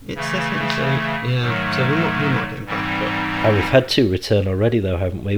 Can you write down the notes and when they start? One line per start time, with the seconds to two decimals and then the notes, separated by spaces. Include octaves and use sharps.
0.15 C#3 E3 A3
1.40 G#2 D#3 F#3 A3
2.65 G#2 E3 G3 C4 D#4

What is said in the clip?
It says here. So yeah. So we might we might get him back, but Oh, we've had two return already, though, haven't we?